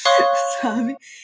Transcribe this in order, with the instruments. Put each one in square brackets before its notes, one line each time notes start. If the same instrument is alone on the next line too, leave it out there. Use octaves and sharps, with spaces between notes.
[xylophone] C#5 F5 C6 C#6 D#6 F#6